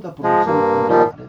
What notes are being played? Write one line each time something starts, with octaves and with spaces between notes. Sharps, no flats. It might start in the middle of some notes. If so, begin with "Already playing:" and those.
F3 G#3
G2 A#3
A#2 D#3 F3 G3